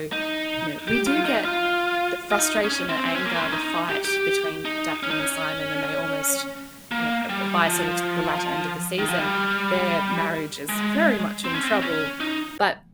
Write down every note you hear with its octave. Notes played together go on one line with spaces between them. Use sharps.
D#4
G4
F4
D#4
F4
F4
D#4
C#4
C4
C4
C#4
A#3
C4
C#4
D#4
G4
G4
D#4
C#4
D#4
C#4
A#3
G3
F3
D#3
F3
G3
G#3
C4
C#4
C4
C#4
D#4